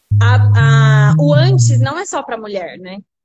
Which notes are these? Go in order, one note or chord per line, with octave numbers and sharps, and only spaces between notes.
G#2
C#3
D#3
C3
A#2